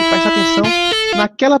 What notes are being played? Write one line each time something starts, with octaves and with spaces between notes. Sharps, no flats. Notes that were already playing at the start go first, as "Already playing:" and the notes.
Already playing: E4
F4
A4
F4